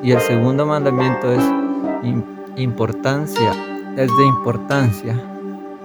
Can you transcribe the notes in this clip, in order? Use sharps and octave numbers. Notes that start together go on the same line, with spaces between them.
A4 A#4 C5 D#5 F5
F#4
C5 D5 F5 A5 A#5
C#4 E4 B4 G5 E6
D#4 E5
A#4
G4
C#6
D#5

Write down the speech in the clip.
y el segundo mandamiento es importancia, es de importancia.